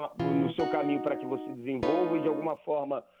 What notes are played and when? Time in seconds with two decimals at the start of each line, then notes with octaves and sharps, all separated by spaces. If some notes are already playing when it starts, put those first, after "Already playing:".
0.19 B2 E3 F4
0.59 D#4 F#4 F#5
1.83 A3 D#4 F4 B4 C#5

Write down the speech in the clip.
no seu caminho para que você desenvolva e de alguma forma